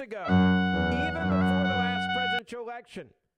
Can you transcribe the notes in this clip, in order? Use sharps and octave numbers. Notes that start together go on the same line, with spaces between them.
E5
F#2 F#5
E2
F#2 F#5
E5
F#5
F#5
F#5